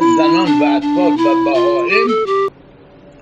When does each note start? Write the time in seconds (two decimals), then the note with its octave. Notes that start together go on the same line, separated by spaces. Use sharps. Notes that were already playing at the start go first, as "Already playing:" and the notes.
Already playing: E4
0.46 D4
0.82 D4
1.17 E4
1.54 F4
1.90 G4
2.08 A4
2.26 G4